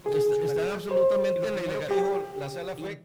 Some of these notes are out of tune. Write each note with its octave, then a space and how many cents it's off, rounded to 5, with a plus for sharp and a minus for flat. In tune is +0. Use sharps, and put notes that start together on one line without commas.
G#4 +5
C5 +30
G4 +20